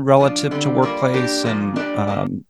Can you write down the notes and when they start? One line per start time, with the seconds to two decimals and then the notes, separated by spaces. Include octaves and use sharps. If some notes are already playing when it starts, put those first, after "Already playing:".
0.19 F3 D4 F4
0.51 D3 G3 C4
0.82 G3 A#3 F4 A#4 D5
1.13 A#3 D4 G4 A#4
1.45 A#2 F3 A#3 F4 D5
1.76 A#2 G3 D4 A#4 D5
2.07 C3 A#3